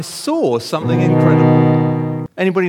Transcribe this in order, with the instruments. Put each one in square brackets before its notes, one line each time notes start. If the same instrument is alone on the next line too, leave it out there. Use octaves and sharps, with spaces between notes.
[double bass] B2 D#3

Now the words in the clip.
saw something incredible. Anybody